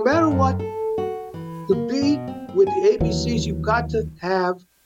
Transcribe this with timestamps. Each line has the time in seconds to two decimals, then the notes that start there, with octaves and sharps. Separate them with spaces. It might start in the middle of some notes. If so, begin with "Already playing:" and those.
0.12 A2
0.31 F#2
0.59 A4
0.98 F#4
1.34 E3
1.72 A#3
2.02 B2
2.28 C4
2.49 C4
2.67 G#5
3.00 D#2 E3 F#3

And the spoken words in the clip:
matter what, to be with the ABCs, you've got to have